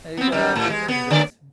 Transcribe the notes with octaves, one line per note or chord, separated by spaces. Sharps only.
B3 C4
F#2 G3
A2
G#3
B3
D3 D5